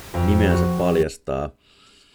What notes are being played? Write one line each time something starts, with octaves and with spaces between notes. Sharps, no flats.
F2
F#4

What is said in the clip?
nimeänsä paljastaa.